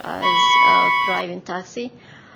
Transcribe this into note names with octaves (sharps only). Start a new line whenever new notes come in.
B5 C#6